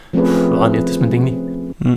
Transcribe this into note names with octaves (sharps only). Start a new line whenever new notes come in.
F3 A3 C4 C#4 G#4 B4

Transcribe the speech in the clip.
"Pff, ja, nee, het is mijn ding niet. Hm.